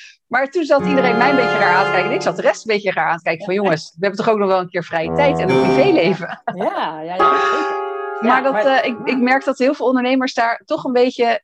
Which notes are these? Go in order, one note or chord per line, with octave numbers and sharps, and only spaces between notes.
D3 F3 F#3 D4 F4 G#4
E2
D2 C3
G4 G#4 C#5 F5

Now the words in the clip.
Maar toen zat iedereen mij een beetje raar aan te kijken. En ik zat de rest een beetje raar aan te kijken. Van jongens, we hebben toch ook nog wel een keer vrije tijd en een privéleven. Ja, ja, ja, zeker. Maar, dat, maar uh, ik, ik merk dat heel veel ondernemers daar toch een beetje